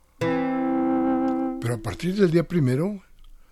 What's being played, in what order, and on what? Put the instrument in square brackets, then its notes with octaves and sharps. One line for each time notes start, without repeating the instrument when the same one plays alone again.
[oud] E3 [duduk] C4